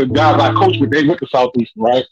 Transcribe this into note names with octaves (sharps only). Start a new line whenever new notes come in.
A2 A3 D4 A4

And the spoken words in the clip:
of guys I coach with, they went to Southeastern, right?